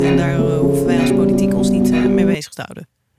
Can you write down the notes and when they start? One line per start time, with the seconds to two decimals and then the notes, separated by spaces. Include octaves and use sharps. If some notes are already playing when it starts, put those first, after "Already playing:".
Already playing: C#3 F3
0.15 C#3
0.39 A3
0.62 C#3
0.86 B2
1.10 G3
1.33 G3
1.56 B2
1.80 B2
2.04 G3